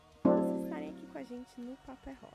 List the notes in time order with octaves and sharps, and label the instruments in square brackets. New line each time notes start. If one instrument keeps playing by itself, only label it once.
[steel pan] F#3 A3 C4 D4 E4